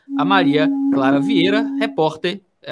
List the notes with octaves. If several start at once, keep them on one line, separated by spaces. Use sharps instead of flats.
C#4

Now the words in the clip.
a Maria Clara Vieira, repórter,